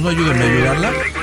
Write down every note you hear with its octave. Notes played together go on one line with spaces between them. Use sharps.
B4
F3
D#3
G4
C4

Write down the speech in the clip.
¿no? Ayúdenme a ayudarla.